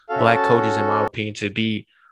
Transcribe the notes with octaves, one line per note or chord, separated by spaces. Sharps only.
C#4 F#4 A4 F5
E5
F5
A5